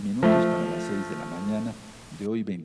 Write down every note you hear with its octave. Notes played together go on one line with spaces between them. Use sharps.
F3 A3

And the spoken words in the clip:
minutos para las 6 de la mañana de hoy,